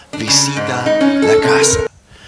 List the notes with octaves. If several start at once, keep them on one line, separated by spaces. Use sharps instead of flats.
D4
C#3
G#2
D#4
C#4
A4
C3
A#4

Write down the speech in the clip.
visita la casa.